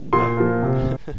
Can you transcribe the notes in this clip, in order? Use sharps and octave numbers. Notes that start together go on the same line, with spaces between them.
A#2 C6
F3 A#3
C3